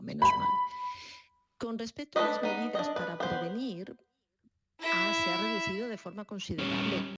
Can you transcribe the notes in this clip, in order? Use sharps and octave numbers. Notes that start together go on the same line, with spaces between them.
B5
A3 A#3 D4 B4 D#5
B3 D#4
D4 D#5
B4
B3 C5
E4 E5
G3 C#4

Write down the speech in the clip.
menos mal. Con respecto a las medidas para prevenir, se ha reducido de forma considerable,